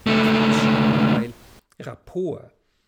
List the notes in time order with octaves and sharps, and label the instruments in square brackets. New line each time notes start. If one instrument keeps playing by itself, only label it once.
[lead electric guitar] C#2 A3